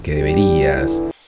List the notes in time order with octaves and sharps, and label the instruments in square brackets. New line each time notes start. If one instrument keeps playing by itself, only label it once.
[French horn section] G3 G4
E2 D3 E3 E4